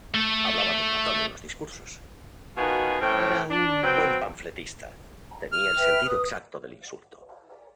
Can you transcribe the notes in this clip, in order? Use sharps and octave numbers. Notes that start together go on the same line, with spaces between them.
A3 A4
B2 D#3 F4 F#4 B4 G#5
A2 E3 C4 C#4 G5
D4
F#3 C4 B4 G5
F6
B4 E5 G5
B4 D#6